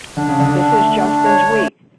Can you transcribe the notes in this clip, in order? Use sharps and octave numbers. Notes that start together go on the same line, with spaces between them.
D3 D4
C#3
D3 D4
A3
D4
C#5
A3